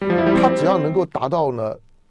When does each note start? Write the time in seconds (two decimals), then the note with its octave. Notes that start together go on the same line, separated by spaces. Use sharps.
0.01 G3
0.10 F3
0.18 E4
0.26 G3
0.35 C4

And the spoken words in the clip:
它只要能够达到呢